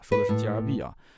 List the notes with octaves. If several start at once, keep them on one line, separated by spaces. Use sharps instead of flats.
B4
A2